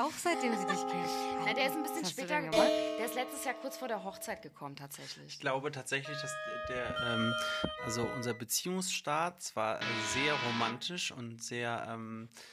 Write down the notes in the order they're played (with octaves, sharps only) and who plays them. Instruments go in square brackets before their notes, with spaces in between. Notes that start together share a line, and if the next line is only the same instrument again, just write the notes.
[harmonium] C4 G#4
[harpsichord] A3 D#4
[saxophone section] D#5 [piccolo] G#6
[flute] F6 [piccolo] G7
[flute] B4 [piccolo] B6
[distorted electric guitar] G#3 E4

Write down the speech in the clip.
Auch seitdem sie dich kennen. Na, der ist ein bisschen später gekommen. gemacht? Der ist letztes Jahr kurz vor der Hochzeit gekommen, tatsächlich. Ich glaube tatsächlich, dass der, ähm, also unser Beziehungsstart zwar sehr romantisch und sehr, ähm,